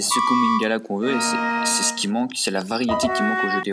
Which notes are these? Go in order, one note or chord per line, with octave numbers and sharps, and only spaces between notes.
B5 C#6 D6
A#3 D#5
D#5 B5
F#4 E5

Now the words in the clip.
ce Kuminga là qu'on veut et c'est c'est ce qui manque, c'est la variété qui manque au jeu des